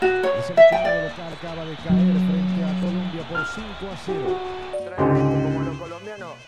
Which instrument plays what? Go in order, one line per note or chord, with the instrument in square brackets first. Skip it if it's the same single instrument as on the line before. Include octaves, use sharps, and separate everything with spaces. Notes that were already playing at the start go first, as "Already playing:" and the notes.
[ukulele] F#4
C#5
E5
G5
D5
[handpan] F#3
[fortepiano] F6
G4
F#4
C#2 G#2 D3 G4